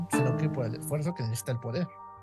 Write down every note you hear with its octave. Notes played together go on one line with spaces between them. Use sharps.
D#3 G#3 A3 D4 A5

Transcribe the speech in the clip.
Sino que por el esfuerzo que necesita el poder.